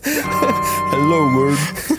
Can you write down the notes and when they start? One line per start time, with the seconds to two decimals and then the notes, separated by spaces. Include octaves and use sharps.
0.24 F#2 D#3 G3 C6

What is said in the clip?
Hello, world.